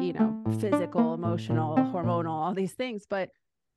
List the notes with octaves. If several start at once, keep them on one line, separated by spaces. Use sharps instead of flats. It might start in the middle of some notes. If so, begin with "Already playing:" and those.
Already playing: C4
A3
A2
D4
A#3
A2
A#2
C4
A#2